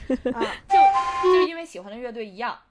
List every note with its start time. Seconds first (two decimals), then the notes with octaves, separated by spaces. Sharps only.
0.71 G5
0.94 C6
1.23 F#4